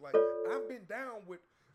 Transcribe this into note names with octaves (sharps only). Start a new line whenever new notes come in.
F4 A4 C#5 D5